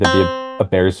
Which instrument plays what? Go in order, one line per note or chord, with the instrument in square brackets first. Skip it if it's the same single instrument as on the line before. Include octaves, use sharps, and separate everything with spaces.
[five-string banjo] C4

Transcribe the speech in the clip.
to be a, a Bears